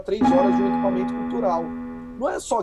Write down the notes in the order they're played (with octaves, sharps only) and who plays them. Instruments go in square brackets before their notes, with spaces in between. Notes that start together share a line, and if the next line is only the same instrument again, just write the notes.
[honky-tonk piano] E2 G#5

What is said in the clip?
três horas de um equipamento cultural. Não é só